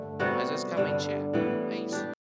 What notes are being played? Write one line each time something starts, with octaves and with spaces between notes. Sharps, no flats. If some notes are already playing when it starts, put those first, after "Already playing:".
Already playing: G2 D3 A3
C3 G3 B3 F#4
G2 D3 G3
A2 E3 G3 B3
G3 D4 G4